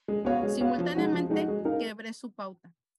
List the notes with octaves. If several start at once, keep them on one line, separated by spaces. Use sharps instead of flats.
G#3
B3 F#4 C#5 F5
G#3
B3 F#4 C#5 F5
F3
G#3 D#4 F#4
F3
G#3 D#4 F#4
G#3
D#4 A#4 F5